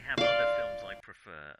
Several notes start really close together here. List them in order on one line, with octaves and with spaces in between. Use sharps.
F5 D5 C6